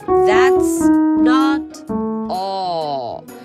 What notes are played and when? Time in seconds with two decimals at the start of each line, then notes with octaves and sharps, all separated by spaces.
0.08 F#4
0.32 F#4
0.56 E4
0.81 D#4
1.17 D#4
1.89 A3